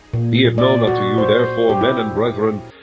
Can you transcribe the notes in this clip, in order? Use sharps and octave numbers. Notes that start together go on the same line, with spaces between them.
A#2
D5
F#4
C5
G4
E4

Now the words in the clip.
Be it known unto you, therefore, men and brethren,